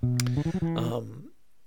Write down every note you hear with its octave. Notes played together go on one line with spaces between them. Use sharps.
B2
D3
E3
F#3
E3